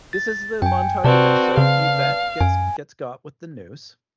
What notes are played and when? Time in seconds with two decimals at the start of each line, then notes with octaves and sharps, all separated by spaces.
0.13 A6
0.62 F#2 G5 G#5
1.04 C3 C4 F#4 B4 D5 A5
1.57 C#3 F5
2.41 F#2 G#5